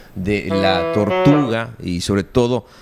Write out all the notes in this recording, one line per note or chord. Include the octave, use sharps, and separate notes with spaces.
E3
F#3
D3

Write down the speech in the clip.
de la tortuga y sobre todo